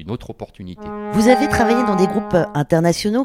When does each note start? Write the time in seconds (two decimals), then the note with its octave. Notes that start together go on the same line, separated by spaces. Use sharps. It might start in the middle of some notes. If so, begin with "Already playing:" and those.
0.78 G#3
1.29 G5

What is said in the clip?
une autre opportunité. Vous avez travaillé dans des groupes euh, internationaux.